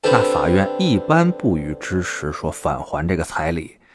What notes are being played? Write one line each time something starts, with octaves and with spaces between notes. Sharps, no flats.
D3 B3 C4 G4 A4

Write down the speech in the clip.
那法院一般不予支持说返还这个彩礼。